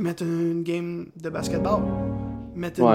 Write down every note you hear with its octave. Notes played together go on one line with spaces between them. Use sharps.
F1 C2 G#2 G3 A#3 C#4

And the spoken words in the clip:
mettre une game de basketball, mettre une